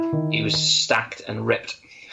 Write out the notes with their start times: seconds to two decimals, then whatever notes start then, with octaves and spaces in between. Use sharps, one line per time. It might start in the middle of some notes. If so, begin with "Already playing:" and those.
Already playing: E4
0.13 D#3